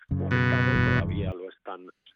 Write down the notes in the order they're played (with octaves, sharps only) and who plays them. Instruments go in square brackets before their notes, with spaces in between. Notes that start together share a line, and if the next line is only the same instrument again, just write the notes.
[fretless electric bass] F#2 C#3
[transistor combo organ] B2
[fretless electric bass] F1 G2 E3